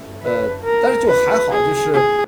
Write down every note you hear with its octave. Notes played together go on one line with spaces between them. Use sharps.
B4
A#4
B4
G#4
G#4